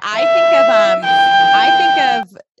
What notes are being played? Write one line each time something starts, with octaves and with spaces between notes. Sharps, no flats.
E5
G5